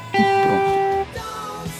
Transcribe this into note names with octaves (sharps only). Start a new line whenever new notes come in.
G4